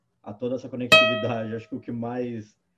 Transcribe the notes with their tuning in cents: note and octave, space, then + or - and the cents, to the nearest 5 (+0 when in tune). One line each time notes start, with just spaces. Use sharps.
D#5 +45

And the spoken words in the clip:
a toda essa conectividade, acho que o que mais